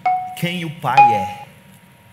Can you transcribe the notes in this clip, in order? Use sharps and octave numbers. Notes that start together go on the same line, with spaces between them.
F#5
G#5